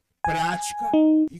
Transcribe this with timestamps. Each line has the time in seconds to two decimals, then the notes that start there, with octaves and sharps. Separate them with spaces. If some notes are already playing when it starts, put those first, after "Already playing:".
0.24 G#5
0.94 D#4